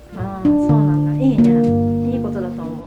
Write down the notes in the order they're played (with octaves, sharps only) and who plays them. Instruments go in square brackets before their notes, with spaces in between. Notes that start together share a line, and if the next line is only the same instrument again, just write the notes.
[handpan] D4
D3
A#3